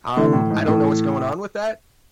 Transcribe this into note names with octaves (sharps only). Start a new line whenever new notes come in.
D3 E3 A3 E4 A4
A2
G#2
A2 E3 A3 E4 A4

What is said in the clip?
Um, I don't know what's going on with that.